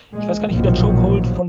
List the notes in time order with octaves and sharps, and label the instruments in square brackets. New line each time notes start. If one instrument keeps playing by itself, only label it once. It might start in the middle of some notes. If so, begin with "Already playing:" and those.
[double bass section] A#2 G#3
A#1 D#2 G#2 B2 F3 F#3